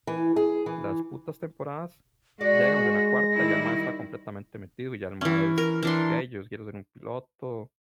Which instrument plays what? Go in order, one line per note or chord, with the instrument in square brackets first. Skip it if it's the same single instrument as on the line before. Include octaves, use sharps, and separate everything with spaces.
[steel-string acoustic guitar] E3
G#4
E3
[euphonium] G#3 [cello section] F#4 G#4 [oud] D5 [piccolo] A#6
[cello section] D#3 G3 E4
[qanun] E3 C#4
A#4
E3 D4 C6